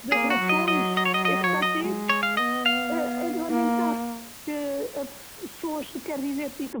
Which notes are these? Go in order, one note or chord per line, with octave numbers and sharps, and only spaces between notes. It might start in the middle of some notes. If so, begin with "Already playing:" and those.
A#3 G#4
F#4
F#3
D#5
F#3 D#5
D#5
C#5
D#5
D#5
C#5
D#5
G#3
C#5
F5
B3 D#5
F5
A#3